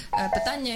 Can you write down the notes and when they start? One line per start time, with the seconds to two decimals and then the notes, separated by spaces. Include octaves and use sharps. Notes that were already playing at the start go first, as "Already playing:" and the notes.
0.13 G#5 A#5
0.33 E5 F#5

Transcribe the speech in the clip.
е, питання,